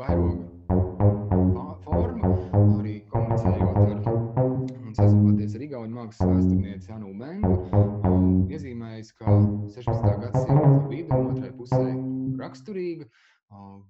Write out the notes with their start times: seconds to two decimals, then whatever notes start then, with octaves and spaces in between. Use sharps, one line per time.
0.09 F2
0.70 F#2
1.00 G#2
1.31 F#2
1.92 F2
2.23 F#2
2.53 G#2
3.15 A#2
3.30 A#2
3.45 F#2
3.60 F#2
3.76 G#2
4.06 A#2
4.37 C3
4.98 G#2
6.20 F#2
7.43 F#2
7.73 G#2
8.04 F#2
9.27 G#2
9.87 A#2
10.03 G#2
10.34 C3
10.49 C#3
10.56 D#3
10.63 C#3
11.11 C3
11.72 C3